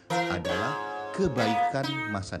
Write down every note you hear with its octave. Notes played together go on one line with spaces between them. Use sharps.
E3 A#4
G#2 C#5
A#3 B3
D#4